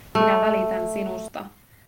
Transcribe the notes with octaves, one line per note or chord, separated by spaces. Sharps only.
A3